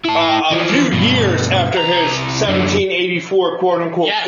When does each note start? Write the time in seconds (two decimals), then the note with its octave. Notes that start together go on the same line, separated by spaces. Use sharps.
0.05 E4 A5
0.52 E3 F3
0.93 G2 B2
1.77 C2 A#5
2.49 F#2 D3